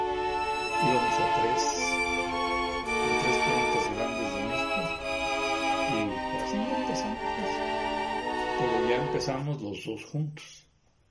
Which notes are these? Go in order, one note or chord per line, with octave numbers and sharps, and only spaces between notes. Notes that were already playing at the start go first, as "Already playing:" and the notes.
Already playing: D4 F#4 A4
E6
D4 F4 A4
C4 F4 A4 D6
C#6
A#3 D#4 F#4 A4 D6
C#4 E4 G#4 D#6
E6
C#4 E4 G#4 D#6
C4 D#4 G4 A#5
A5
A3 D4 G4 A#5
B3 D#4 F#4 A4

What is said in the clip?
Íbamos a tres, a tres plantas grandes de México y así ya empezamos, pues. Pero ya empezamos los dos juntos.